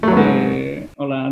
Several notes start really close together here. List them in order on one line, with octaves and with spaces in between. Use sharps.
A3 F#3 B3 G#2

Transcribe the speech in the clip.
eh, hola,